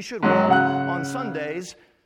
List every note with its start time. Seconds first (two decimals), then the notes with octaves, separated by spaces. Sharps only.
0.23 G#2 F#3
0.48 C#3 F#5 F#6